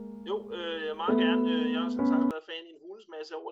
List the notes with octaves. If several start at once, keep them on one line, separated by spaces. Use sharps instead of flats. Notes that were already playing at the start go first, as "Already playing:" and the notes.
Already playing: G#3 A#3
A3 B3
B3 C#4